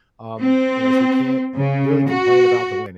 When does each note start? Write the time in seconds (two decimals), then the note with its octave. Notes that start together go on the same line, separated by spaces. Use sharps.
0.40 C4
1.57 C#3
2.10 F#4